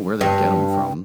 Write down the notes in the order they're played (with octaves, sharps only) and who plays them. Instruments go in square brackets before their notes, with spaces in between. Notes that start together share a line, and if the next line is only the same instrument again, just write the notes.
[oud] G2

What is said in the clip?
where they get them from,